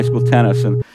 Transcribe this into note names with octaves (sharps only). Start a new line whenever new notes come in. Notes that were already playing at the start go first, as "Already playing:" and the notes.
Already playing: B2 G#4
B2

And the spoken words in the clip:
school tennis, and,